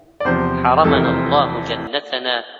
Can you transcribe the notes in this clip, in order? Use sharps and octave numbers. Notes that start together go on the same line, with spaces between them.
D5
E2 C3 F3 C5
F1 F2 C3 E3 A4
A#4
C5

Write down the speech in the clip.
حرمنا الله جنتنا